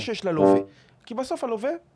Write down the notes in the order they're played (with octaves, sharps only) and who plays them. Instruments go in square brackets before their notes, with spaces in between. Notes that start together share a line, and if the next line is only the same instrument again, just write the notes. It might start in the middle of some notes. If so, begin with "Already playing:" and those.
[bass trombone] G2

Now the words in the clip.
שיש ללווה. כי בסוף הלווה,